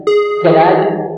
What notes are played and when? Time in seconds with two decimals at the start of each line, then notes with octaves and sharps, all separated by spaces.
0.07 G#4